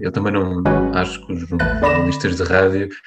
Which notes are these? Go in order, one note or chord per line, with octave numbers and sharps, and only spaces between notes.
G#1 F#3 G#3 C#4 F#4 B4
A1 A3 B4 F#6 A6
D3 D5 B5 D6 A#6 E7